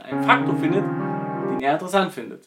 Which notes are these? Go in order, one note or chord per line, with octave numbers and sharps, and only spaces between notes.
C#3 C4 C#4
D#3 D#4
F3 F4
G3 C#4 G4
F4
G3 G4